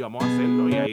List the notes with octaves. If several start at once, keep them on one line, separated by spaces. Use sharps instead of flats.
B2 B3 G#4
C#3